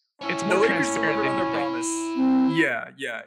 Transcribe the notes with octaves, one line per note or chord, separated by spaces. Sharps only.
C#4 E4 C#5
C4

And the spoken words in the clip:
it's the more lakers transparent delivered than on their promise. Yeah yeah.